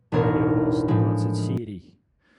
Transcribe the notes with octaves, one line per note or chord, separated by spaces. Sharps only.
E1 A1 D4 D#4 A#4 C#5
A2 F3 G#3